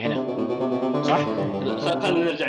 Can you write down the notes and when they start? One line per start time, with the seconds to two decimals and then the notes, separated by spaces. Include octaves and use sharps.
0.05 D3
0.15 C3
0.27 B2
0.38 A2
0.48 B2
0.60 C3
0.71 B2
0.81 C3
0.93 D3
1.04 D3
1.15 D3
1.26 A2
1.37 G2
1.52 G2
1.67 A2
1.81 D3
1.93 C3
2.04 D3
2.15 E3